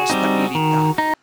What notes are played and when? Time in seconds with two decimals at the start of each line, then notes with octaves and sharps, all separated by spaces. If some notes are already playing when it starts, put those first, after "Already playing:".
Already playing: F#4 G#4
0.10 G3 C4 D#4
0.55 D#3
0.98 D#4